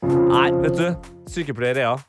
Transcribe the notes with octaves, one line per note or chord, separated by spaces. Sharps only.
F2 C#3 F3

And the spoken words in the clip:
Nei, vet du. Sykepleier Ea,